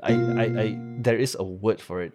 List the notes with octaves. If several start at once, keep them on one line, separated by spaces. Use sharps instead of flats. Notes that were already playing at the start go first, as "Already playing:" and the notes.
B2 A#3 F4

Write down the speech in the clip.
I I, I there is a word for it.